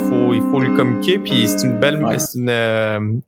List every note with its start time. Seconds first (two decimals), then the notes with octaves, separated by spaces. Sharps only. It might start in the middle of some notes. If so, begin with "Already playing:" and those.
Already playing: G3 A#3 C4 D4 G#4 C5
0.59 G3 A#3 D4 G#4 C5
1.30 G3 A#3 D4 D#4 G#4 C5
2.01 D3 F3 A#3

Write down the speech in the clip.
Il faut, il faut lui communiquer. Puis, c'est une belle, c'est une, euh,